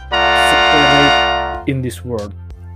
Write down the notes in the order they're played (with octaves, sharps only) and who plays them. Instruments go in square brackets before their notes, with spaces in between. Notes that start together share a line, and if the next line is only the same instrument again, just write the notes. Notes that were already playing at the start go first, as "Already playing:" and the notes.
[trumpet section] A3 F4 D5 F5 F#5 A#5